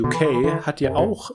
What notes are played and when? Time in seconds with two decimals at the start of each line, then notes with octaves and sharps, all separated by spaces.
0.04 B2 D3
0.14 E3
0.24 D3
0.34 E3
0.44 D3 E3
0.84 F#2 C3
0.98 C3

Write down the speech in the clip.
UK hat ja auch